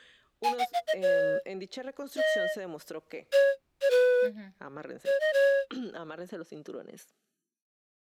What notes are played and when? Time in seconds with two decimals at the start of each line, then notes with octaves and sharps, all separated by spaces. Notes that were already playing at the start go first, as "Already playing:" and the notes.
0.44 G#5
0.59 F#5
0.73 F5
0.88 D#5
1.02 C#5
2.17 D#5
3.33 C#5
3.82 C#5
3.90 B4
5.06 C#5
5.20 D#5
5.33 C#5